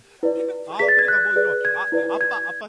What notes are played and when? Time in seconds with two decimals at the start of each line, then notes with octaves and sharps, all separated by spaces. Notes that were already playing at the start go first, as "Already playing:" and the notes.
0.23 E4 B4 D5
0.79 G#4 B4 D5 B6
0.88 A6
0.99 G#6
1.08 F#6
1.36 G#4 B4 D5
1.65 G#6
1.92 E4 B4 D5
2.21 G#6